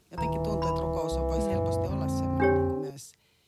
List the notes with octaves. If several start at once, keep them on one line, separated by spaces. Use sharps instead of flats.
D1 D#3 E3 A#5
B5
C2
F#2 A#2
F2 D3 G#3 C4
D4 G4 C#5